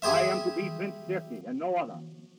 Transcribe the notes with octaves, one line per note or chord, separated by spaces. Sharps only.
E4 G4 G#4 C5 E5